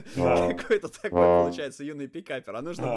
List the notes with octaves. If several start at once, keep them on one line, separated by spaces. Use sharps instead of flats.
F2
F2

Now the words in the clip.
да. какой-то такой получается получается юный пикапер, а нужно а.